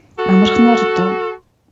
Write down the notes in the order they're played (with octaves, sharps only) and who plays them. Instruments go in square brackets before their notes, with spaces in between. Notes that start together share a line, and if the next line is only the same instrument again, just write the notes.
[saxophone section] F#4 A4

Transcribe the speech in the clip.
амархнаар одоо